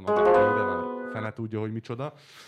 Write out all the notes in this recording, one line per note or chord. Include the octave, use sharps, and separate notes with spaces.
G#3
F#4
F3
B3